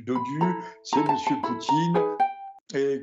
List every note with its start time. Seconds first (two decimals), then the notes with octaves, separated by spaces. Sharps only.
0.15 B5
0.41 E4 A4 A#5
0.93 E4 A4 A#5
1.09 A5
1.27 A5
1.43 E4 A4 B5
1.69 A#5
1.94 D#4 G#4 B4 G#5
2.20 G5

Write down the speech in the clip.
dodu, c'est M. Poutine, et